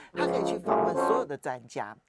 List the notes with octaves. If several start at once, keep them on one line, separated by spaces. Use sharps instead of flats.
C#2 F3
F#2 A2 G3 A3 F4 G#4
F2 C#4 F#4 A4 C5